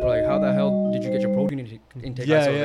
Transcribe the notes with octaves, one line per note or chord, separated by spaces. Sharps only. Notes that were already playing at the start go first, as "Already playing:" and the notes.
Already playing: F#4 D#5
D#4
G3
G3
F#4
D#4
G3 C5
G3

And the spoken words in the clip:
were like, "How the hell did you get your protein intake?" intake?" I yeah, yeah,